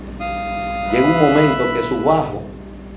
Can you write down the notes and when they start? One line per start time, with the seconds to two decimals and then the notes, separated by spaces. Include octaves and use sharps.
0.20 F5 D#6
0.89 B4 E5 B5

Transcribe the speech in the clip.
Llega un momento que su bajo,